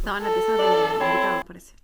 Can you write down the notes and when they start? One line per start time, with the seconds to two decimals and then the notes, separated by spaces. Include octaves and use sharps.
0.22 A4
0.58 F#2 D5
0.99 C4 E4 C#5